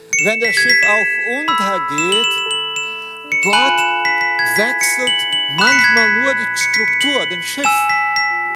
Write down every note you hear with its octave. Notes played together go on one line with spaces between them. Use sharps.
C#7
E7
B6
G#6
B6
E7
B5 E6
E7
F#7
E7
E7
F#7
E7
C#7
E7
G#5 B5 F#6 F#7
E7
B6
B6
G#6
B6
C#7
F#7
F#7
B5 F#6 E7
B6
C#7
B6
G#6
B6
C#7
B6
C#7
F#7
G#5 E6 E7
B6
B6